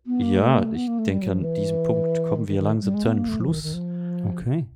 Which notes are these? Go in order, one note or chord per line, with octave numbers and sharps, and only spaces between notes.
B3
A#3
A3
A#3
A3
B3
A#3
A3
G3
F#3
F3
D#3
E3
D#3
D#3
D#3
G3
G#3
B3
A#3
A3
F3
D#3
D#3
F3